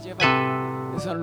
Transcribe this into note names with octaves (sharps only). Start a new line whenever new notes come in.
C3 A4 B4 G#5